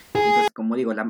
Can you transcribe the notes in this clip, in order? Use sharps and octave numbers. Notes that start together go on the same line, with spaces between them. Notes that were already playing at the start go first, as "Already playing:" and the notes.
G#4